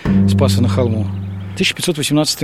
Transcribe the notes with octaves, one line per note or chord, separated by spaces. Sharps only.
G2 F3